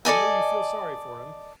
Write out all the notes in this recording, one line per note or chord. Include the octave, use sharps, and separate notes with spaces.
A4 D5 D#5 G#5